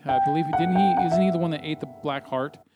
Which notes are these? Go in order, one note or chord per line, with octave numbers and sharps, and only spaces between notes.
G5
F#5
G5
F#5
E5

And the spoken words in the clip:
I believe he didn't. He isn't he the one that ate the black heart